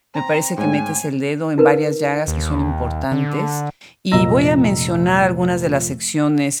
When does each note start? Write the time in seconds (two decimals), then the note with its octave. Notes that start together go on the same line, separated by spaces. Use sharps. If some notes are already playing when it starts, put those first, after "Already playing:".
0.15 C4 A#5
0.58 G#2 G#3 A3 C#5 G#5
1.58 D#4 A#4 B4
2.28 D#2
3.12 D3
4.12 F1 A#2 D#5 A#5 E6 A#6